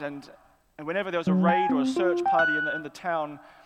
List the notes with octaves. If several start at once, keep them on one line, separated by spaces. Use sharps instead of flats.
F#3
G#5
C4
F4
G5
F#6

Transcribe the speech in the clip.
And, and whenever there was a raid or a search party in the, in the town,